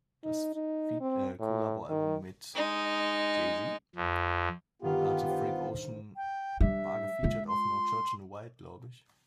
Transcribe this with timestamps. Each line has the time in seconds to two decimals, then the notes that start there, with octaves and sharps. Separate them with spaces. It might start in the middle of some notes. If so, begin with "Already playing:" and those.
0.24 D#4
0.55 D#4
1.01 C4
1.40 A2
1.90 D#3
2.56 G#3 D#4
3.96 F2
4.82 G1 D#3 B3 F4 G4 F5
5.31 C5
6.16 G5
6.61 G3 D4 E5
7.23 G#3 F4
7.47 C6